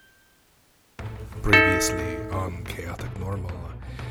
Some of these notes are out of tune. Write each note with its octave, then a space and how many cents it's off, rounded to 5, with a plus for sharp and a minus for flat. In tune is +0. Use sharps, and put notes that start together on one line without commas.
D#4 +40 A4 +0